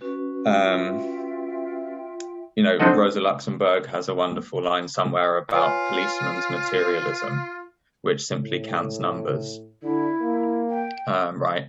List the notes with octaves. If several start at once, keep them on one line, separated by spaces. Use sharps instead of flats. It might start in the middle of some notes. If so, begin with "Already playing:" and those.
C#4 F#4 B4
F4 E5 G5
C4 D4 D#4 A4 D#5 F#5
F4 B4 C#5 G#5
A2
D3 E4
A#3
G5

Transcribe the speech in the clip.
um, you know, Rosa Luxemburg has a wonderful line somewhere about policeman's materialism, which simply counts numbers, um, right?